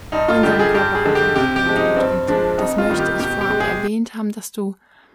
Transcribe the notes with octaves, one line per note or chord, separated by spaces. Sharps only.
G2 D#4
F4
D3 G3 G4
G#4
G2 G4
G#4
D3 G#3
G4
C3 G4
G4
F3 G#3
D#4
G2 C4
F3 G#3 D4
F2 D#4
F4
D#3 G3
G4
B2 G4
G4
G#3
G#4